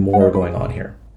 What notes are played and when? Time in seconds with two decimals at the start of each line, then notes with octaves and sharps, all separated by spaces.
0.13 F#5
0.20 D#5
0.28 C5
0.35 B5
0.42 G#4